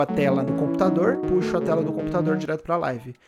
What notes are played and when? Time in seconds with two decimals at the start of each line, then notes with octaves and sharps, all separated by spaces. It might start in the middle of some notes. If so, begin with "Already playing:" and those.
0.09 F#3 A3
0.28 C#4
0.47 E3 C#4
0.65 E4
0.85 F#3 D#4
1.04 F#4
1.23 D#3 F#4
1.41 A3
1.61 C#3 G#3
1.80 D#4
1.99 D#3 D#4
2.18 D#4
2.27 F#3